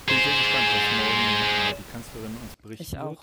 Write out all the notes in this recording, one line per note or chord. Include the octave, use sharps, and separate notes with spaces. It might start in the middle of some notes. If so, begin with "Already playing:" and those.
G#4 C5